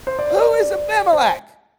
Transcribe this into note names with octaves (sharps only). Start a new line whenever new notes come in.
C5
D5
D5
C5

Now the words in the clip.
Who is Abimelech?